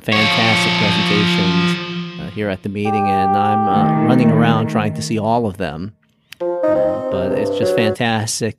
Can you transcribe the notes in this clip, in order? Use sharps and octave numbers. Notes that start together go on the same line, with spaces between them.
F3 C#5
G4
D#3 A3
F3
D#4
C4
C3
G2
F#3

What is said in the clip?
fantastic presentations uh, here at the meeting, and I'm uh, running around trying to see all of them. Uh, but it's just fantastic